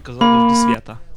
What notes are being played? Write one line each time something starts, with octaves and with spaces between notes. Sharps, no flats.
A#3 B5